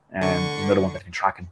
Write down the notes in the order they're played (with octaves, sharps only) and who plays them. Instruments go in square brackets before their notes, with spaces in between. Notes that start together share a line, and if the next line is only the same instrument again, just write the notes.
[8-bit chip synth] D3 C#6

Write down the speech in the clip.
um, is another one that I've been tracking.